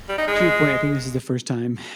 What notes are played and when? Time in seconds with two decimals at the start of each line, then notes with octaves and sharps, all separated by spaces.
0.09 G3
0.18 D#4
0.27 G#3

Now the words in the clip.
to your point, I think this is the first time